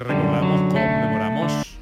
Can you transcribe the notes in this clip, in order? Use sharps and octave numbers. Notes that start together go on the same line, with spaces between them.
F#2 D3 G3
F#3
A3
D3